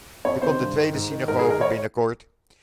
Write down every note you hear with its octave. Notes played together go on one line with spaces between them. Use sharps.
F2 C#5
C3 D#3 C5
G2
D#3
G#2
D#3
G#2 A#4
G#4
D#3
A#4
C#5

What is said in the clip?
Er komt een tweede synagoge binnenkort.